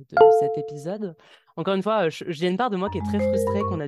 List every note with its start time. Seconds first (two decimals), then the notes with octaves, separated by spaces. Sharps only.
0.17 A4 F5
2.87 F#2
3.00 G#3
3.19 C5
3.34 A#4
3.47 G2
3.61 C#6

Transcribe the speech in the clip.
cet épisode. Encore une fois, je- j'ai une part de moi qui est très frustrée qu'on a